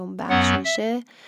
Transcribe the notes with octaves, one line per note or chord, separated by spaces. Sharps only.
F#2 F#3 B3 F#5
E5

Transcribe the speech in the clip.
اون بخش میشه